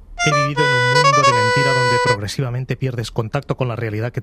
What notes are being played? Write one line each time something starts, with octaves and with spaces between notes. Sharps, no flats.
F5
D5
B4
B4
C#5
D5
C#5
B4
B4